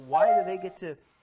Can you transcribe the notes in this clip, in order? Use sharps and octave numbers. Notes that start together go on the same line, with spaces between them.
G5
D#5
F5